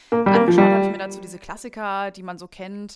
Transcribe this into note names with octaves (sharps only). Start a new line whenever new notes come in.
A#3
G3
A#3
F3
G3